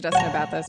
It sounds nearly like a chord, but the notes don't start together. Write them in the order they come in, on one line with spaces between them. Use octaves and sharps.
C#5 F#5 A5 A#5